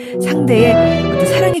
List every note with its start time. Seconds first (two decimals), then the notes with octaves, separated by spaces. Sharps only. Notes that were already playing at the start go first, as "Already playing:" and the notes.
Already playing: B3
0.13 F#3
0.34 B2
0.56 E2 E5
0.78 E2
0.85 D5
0.99 G3
1.14 C#5
1.21 B2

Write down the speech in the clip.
상대의 어떤 사랑의